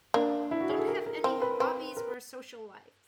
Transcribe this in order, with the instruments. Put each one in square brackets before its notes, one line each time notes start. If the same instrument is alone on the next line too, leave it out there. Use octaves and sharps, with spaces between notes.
[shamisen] A#3 [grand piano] D4
[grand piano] E4
F#4
G#4
A4
A#4
A#4
[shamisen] C4 [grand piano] A#4
[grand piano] B4
[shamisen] C4 [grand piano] B4
[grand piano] A#4